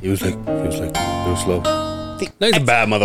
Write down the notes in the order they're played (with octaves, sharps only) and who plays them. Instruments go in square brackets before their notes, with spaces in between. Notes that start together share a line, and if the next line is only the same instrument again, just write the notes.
[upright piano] A2
D#3 C#4 D#4
[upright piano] F#1 A#5 C#7 [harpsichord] F4 G5 C6
[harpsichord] D#4